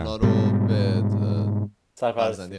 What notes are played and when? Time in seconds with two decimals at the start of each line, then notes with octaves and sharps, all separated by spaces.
0.22 G#2 B2 G3